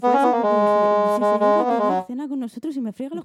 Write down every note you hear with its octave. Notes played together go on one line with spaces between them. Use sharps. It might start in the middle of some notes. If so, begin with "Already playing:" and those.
B3
C#4
B3
A#3
G#3
G#3
G#3
B3
A#3
G#3
F#3